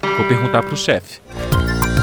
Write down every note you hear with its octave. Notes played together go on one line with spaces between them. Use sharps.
G3